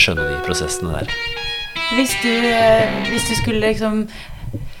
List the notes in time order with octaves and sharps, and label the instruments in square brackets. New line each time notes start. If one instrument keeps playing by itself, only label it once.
[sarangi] F#4 [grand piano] B4 [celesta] F#6
[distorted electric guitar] A#4
G#5
E4
G3
G4
C2
A#4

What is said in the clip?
skjønne de prosessene der. Hvis du, hvis du skulle liksom